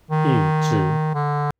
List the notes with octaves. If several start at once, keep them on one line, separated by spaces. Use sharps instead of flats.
D#3
D3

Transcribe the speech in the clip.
意志，